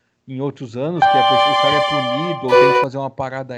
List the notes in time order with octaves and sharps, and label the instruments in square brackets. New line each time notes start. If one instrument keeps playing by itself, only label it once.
[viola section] D5 C6 [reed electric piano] G5
[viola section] F#4 D5 [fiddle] B4